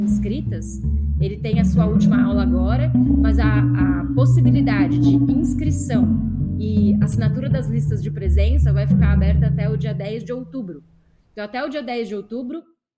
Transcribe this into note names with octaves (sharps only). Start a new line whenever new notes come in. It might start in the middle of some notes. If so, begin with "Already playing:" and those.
Already playing: G#3
B1
A2
D2
D3
E3
D2 F#3
E3
D3 G#3
B3
C#2 B3
B2
B3
C#2 C#4
B2 D4
B1 C#4
B2
B3
B1 C#4
D4
B2
C#4
F#1 B3
F#2 D3
B3
F#1 A3
F#2 D3
A1 G#3
D3
A2
D3
A1 D3
A2
D2
C#3
F#3
D2 E3
C#3